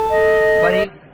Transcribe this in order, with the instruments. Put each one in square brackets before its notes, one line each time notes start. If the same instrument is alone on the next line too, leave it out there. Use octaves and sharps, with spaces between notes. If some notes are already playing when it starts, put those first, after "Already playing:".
Already playing: [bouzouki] A4
[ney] D#5